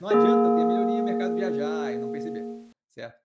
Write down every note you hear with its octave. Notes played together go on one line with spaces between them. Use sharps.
A#3 G#4